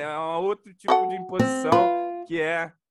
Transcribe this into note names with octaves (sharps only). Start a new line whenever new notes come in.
F#4 A4 F#5
C4
F4 B4